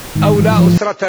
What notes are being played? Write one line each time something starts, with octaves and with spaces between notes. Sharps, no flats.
G#2 D#3
G#2 E3
G#2 F3